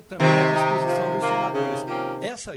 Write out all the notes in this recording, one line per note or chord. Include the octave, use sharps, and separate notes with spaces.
C3 D#3 C4
D#4 G4
F3
A#3 F4
C#3
F3 A#3 C#4 G4